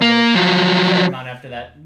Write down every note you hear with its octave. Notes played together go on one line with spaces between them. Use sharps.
A#3
F3 F#3